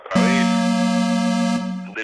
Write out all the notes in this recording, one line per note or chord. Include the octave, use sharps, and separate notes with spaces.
F#3 A#3